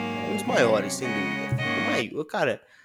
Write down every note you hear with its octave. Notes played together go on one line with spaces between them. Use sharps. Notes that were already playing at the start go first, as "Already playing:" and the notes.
Already playing: G#2 D#3 F#3 A#3 F5 G#5
C3 F#3 C#4
C#3 G#3 C#4 D#5 F#5
G#2 D#3 A#3 C#4 D#5 F#5